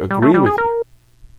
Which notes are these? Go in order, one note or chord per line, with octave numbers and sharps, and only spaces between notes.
G3
A3
G3
G#4
A#4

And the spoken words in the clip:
agree with you.